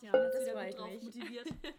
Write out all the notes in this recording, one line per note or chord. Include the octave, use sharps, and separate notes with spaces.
C5